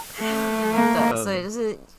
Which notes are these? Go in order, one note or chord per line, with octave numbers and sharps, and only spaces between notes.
A3
A#3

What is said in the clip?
对，所以就是